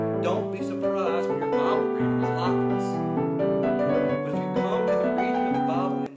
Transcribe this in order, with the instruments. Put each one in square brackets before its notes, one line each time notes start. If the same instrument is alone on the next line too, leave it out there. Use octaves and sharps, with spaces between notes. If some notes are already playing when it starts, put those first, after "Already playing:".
Already playing: [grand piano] A2 E3 A3
G3
G3
C#4
G3 D5
G3 B4
C#3 A4
A4
B3 B4
G4
A3 G4
B2
B3 A4
B3 G4
G3 G4
E3
C#3 A4
G3 D5
B3 E5
D5
D3 C#5
B4
D3 C#5
F#3
F#3 B4
B4
A3
D5
B3 E5
F#5
B3
G5
C#3 G5
C#3